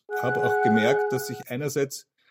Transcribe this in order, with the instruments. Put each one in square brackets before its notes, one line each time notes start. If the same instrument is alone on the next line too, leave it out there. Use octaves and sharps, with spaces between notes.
[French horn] G#4 [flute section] F#5 F#6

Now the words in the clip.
habe auch gemerkt, dass sich einerseits